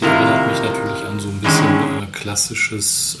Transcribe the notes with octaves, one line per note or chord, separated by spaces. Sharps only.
C3 D#3 A#3 E4 F4
F#2 A2 D3 D#3 G#3 C#4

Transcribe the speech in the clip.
die erinnert mich natürlich an so ein bisschen äh, klassisches,